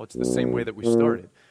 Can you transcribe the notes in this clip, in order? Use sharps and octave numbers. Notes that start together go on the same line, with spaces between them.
B1
A#2